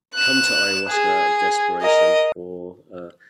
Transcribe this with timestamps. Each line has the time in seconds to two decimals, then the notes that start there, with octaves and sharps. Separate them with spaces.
0.15 F#6 E7
0.89 G#4
1.82 A#4 D#5